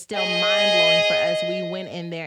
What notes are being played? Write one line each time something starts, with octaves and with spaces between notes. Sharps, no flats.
G#4 D#5